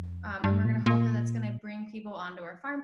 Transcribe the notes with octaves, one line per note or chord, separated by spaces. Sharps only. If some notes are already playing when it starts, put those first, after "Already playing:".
Already playing: F2
G2
A#2
A#2